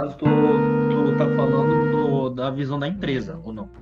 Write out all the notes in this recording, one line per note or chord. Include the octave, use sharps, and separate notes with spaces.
D3 A3 B3 A#4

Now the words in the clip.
No caso, tu, tu tá falando do, da visão da empresa, ou não?